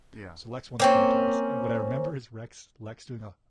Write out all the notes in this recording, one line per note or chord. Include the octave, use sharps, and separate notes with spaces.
A#3 C4 C#4